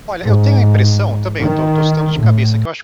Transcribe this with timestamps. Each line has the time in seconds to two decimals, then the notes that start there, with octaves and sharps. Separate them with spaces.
0.23 G#2
1.40 D#3
2.18 A2